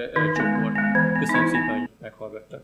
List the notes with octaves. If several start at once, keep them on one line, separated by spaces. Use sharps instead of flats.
D#3 D#4
G#3 B3
D#3
G#3 B3
E3
B3
D#4
E3 E4
B3